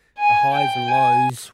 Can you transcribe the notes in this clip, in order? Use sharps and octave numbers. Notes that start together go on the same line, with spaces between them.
G#5
G5
G#5